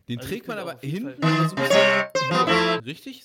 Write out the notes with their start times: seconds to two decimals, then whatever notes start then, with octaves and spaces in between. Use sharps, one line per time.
1.22 D#3
1.57 C3
1.70 C3 G3 C#5
2.15 C5
2.31 F3 B3
2.47 F3 A3 E4